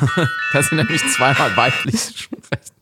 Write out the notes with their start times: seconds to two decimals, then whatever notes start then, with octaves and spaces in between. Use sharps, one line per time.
0.07 D6 E6 F#6 A#6
0.39 A6 E7
0.53 D7
0.89 A#6 C#7 D#7 F7
1.14 D#6 F6 F#6 C#7 D7 E7
1.55 C#7 E7 F7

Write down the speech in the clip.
dass sie nämlich zweimal weiblich sprechen.